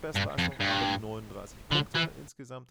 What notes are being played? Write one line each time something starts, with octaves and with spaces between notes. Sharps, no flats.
G2
F2
G2
D3
E3